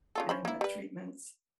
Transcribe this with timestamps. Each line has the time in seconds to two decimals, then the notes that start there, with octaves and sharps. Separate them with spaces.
0.15 C#3 F4 A4
0.29 C#4 C5 B5
0.45 A#3 E4
0.61 G3 B4